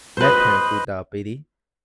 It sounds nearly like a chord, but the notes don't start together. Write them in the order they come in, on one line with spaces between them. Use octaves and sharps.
C5 B4 D#5